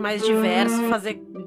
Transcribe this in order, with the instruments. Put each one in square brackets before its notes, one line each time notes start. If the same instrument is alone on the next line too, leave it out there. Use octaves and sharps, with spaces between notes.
[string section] A3
A#3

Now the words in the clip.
mais diverso, fazer